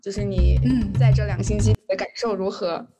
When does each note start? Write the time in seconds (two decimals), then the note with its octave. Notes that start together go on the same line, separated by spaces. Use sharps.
0.18 B2
0.38 C2
0.57 C#3
0.70 D4
0.81 D2
0.95 C3
1.12 D2
1.30 A#2
1.47 B1
1.59 G#1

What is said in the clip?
就是你嗯，在这两个星期的感受如何？